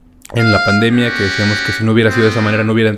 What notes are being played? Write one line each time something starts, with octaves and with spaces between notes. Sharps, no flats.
F5
C#4 F#4 G4
B3 C4